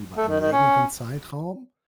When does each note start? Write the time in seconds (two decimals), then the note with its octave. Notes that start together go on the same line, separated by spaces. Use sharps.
0.17 A3
0.29 D#3
0.41 D#3
0.52 C#4